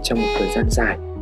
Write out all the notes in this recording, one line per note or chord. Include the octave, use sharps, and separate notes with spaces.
G#4